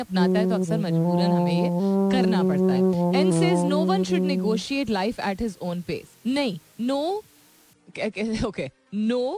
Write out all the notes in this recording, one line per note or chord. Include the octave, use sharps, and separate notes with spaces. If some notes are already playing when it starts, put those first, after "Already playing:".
F#3
E3
E3
F3
G3
F#3
F3
F#3
E3
F3
F#3
F#3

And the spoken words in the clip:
अपनाता है तो अक्सर मजबूरन हमें ये करना पड़ता है and says no one should negotiate life at his own pace नहीं no okay no